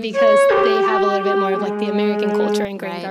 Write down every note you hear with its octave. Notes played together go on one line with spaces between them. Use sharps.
C#5
G4
G4
G4
G#3